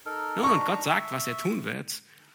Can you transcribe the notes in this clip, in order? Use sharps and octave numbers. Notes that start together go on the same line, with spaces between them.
D#4 A4 A#4
D4 D#4 A#5 C#6
E5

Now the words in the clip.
Nun, und Gott sagt, was er tun wird.